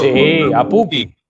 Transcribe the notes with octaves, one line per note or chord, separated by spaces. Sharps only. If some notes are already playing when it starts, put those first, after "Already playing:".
Already playing: D3
G3 C4
D3